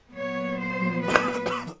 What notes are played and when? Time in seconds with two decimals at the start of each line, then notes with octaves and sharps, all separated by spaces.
0.13 A#2 F#3 B3 C#5
0.57 C5
1.02 B4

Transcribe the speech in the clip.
Nö.